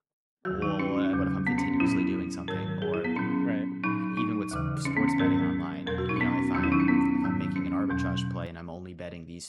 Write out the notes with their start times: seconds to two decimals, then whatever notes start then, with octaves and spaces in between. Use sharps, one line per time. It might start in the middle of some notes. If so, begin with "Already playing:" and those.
0.45 D#2 D#3 F#3 F#4
0.62 D#4
0.79 C#4
1.13 E2 C#3 F#3
1.47 B3
1.58 C#4
1.80 A#2 F#3 E4
2.48 G#2 D#3 F#3 A#4
2.82 G#4
2.94 E4
3.04 B3
3.16 A#2 F#3 C#4
3.84 A#2 F#3 D#4
4.17 D#4
4.51 D#2 C#3 E3
4.85 C#4
4.97 B3
5.08 C#4
5.19 G#2 D#3 F#3 A#4
5.86 E2 B2 F#3 A#4
5.98 F#4
6.09 D#4
6.16 C#4
6.21 B3
6.54 E2 D#3 F#3 C#4
6.64 E4
6.72 D#4
6.80 C#4
6.88 B3
7.22 G#2 D#3 F#3
7.56 C#4
7.90 E2 B2 F#3